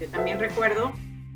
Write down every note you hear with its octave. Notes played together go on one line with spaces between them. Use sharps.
F4 A4 B4 C5 E5 F#5